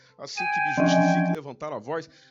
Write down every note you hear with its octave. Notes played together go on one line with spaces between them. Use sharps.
G5 G#5 D#7
E3 F3